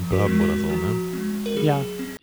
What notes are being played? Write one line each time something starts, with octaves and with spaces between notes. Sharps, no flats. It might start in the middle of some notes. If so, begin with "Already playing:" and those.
Already playing: F3
F#4 A#4
G#3 C4
F#4 A#4
F3 F#4
G#3 C4
A#4
F#3 G#4
C4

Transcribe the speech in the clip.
ein Bourbon oder so, ne? Ja,